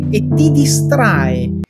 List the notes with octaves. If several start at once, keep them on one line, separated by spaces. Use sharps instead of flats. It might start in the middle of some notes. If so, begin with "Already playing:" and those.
Already playing: F2 D3 F3 B3 D4
G2 D3 A3 E4
F2 E3 G3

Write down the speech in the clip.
E ti distrae